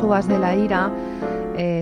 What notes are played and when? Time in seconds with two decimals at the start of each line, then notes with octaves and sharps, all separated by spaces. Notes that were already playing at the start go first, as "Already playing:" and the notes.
Already playing: B2 F#3 B3 D4 F4
0.27 G#3 C4 D#4 G#4
0.75 F3 G#3 C4 E4
1.22 F#3 A3 D4 F4 A4